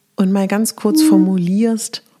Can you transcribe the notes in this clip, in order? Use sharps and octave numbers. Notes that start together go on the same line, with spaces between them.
D#4